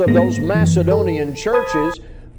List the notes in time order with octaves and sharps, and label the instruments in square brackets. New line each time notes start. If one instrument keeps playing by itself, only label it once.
[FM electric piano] G#2 G#3 A#3 B3 A#6
F#2 E3
A4
C5 A5 B5 D#6 G#6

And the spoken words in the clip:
of those Macedonian churches